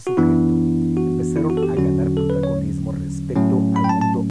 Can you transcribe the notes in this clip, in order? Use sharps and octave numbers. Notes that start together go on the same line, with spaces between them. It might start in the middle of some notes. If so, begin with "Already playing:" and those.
F#4
F#2 E3 B3 D4 E4
F#4
E4
F#4
A4
G4
E2 D3 F#3 C#4 F#4
A4
B4
C#5
A2 F#3 A3 C#4
B5
G5
A5
A5